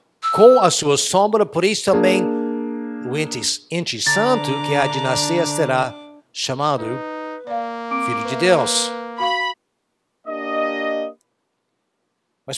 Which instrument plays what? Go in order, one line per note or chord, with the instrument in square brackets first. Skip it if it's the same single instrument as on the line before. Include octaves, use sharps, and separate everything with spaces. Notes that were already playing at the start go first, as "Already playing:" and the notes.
[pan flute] E6
[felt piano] A#3 D4 G#4
[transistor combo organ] D3 [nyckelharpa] D4 D6 [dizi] A#5 [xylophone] A6
[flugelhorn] D#4 [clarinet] B4
[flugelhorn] A#3 [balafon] D5 F5
[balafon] C4 [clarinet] D6
[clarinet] B4 [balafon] E5 C#6
[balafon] F#4 F5 C#6 [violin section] B5
[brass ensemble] A#3 D4 G4 D#5